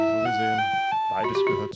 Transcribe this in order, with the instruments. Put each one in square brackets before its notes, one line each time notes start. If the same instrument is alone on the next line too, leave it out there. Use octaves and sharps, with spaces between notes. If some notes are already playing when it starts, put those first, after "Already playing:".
Already playing: [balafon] E4 [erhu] E5
[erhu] F#5
G5
A5
[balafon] F#4 [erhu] B5
[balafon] G4
F#4